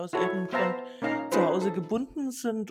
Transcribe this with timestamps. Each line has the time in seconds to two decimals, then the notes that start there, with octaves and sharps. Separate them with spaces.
0.13 E4 F#4 A4 C#5
0.53 B3 C5 E5 F5 A5 A#5
1.02 A#3 C#4 D#4 F5 A#5
1.32 C#4 D#4 F4 G#4 B4 C5
1.61 A4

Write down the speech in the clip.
aus irgendeinem Grund zu Hause gebunden sind